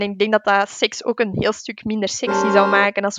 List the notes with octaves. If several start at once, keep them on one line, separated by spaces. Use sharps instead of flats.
G3 C#4 A#4 C5 A5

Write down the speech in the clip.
En ik denk dat dat seks ook een heel stuk minder sexy zou maken als